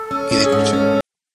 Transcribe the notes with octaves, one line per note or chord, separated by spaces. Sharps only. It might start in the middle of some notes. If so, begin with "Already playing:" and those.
Already playing: A4
C#4
C#4 A4
G#4
G#2 A4
C#4 A4 A#4